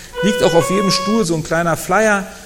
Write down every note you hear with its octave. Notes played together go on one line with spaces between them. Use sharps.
B4
C#5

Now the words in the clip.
liegt auch auf jedem Stuhl so ein kleiner Flyer